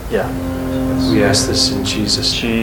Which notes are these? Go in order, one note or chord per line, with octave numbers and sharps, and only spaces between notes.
F2 C3 C4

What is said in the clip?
Yeah. We ask this in Jesus' name.